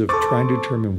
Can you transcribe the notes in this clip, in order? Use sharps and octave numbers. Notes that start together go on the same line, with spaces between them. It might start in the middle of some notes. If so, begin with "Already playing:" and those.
A4 C5 C#6 D6 A6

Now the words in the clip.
of trying to determine